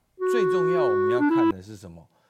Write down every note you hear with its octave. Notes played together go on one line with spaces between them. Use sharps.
F#4
D4
E4